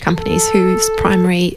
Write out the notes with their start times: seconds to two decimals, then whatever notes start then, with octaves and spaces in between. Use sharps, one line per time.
0.10 A4